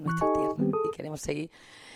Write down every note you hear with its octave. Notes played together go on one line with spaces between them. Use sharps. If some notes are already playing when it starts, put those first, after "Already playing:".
E3 C#6 F#6
D#4 G4 A4 D#5 G#5 C#6
D#3 G3 B3 C4 G4
G#4 A4 D#6